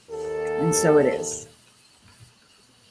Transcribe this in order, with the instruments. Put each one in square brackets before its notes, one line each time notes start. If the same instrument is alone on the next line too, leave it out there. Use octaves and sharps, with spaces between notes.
[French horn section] D#2 A4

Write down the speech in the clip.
And so it is.